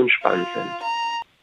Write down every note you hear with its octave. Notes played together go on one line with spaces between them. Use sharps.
F4
A#5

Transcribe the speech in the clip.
entspannt sind.